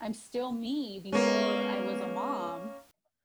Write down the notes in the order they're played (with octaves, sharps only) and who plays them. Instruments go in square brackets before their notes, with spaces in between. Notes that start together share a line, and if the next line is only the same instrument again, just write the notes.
[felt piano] G#3 B3 [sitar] A#3 C#4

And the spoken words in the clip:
I'm still me before I was yeah. a mom.